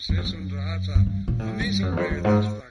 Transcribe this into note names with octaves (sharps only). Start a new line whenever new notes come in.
F#2
F2
F#2
G2
G2
A#2
A2
G2
F#2
E2
F2
F2
G#2